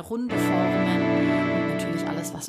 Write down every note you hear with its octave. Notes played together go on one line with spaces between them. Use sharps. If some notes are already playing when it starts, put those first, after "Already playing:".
F#2 B2 F3 D4 E4 A4